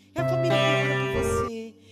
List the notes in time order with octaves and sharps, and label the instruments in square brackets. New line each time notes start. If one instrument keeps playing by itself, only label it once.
[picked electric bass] C3 [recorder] E5
[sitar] G3
[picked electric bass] E1 A2 [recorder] A#4